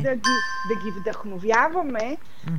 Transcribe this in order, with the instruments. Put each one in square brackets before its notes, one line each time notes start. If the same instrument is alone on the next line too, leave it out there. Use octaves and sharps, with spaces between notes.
[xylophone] C6 G6 A6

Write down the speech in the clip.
Да ги, да ги вдъхновяваме, uh-huh.